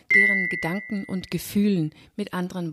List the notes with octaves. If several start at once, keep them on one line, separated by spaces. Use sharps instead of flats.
B6 C7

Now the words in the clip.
deren Gedanken und Gefühlen, mit anderen